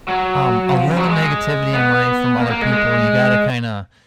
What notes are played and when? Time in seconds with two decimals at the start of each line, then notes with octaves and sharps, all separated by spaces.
0.08 F#3
0.74 F3
0.85 C#3
0.96 F#3
1.07 G#3
1.73 B3
2.39 A#3
2.50 A#3
2.62 G#3
2.73 G#3